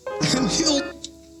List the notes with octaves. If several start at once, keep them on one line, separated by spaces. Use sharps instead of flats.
G#4 C5
D3 D#3 D4 D#4
G#1 F3 G#4 G5 D#6 D#7
F4 C#5
F6 A6 D#7